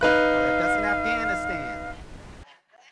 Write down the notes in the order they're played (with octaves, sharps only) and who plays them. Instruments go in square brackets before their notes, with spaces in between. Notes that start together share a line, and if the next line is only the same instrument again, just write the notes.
[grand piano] D#4 B4 F#6 [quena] F5